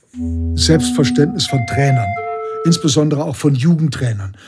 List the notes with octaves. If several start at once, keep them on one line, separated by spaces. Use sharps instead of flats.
E2
B3
F5
A4